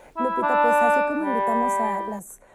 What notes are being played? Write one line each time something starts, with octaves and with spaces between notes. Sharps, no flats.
E4
D4
G3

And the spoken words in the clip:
Lupita, pues así como invitamos a las